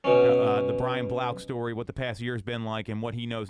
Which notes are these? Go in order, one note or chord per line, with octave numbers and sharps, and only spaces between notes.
B2 C#4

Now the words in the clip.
uh, the Brian Blouch story, what the past year's been like, and what he knows